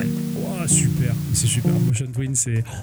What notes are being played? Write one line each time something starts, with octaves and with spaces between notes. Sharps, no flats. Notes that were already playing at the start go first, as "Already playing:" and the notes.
Already playing: D#3 F#3 A#3
F2 D3 F3
D3 F3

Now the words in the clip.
Cell. Wow, super, c'est super. Motion Twin, c'est